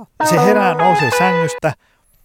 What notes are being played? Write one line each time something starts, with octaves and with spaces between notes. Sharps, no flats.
D#4
B3
G#4
A5
B4